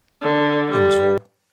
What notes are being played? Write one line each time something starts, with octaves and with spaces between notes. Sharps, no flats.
D3
G3